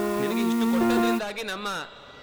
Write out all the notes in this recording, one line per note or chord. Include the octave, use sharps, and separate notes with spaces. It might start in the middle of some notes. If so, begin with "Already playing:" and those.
Already playing: G#3 F4
A#3
F4
F4